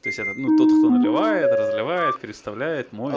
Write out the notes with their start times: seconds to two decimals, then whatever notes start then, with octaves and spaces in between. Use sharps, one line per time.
0.04 C7
0.47 D#4
0.89 B3
1.04 D#4
1.42 C#5
1.97 D6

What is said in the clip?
То есть это ну, тот, кто наливает, разливает, переставляет, моет.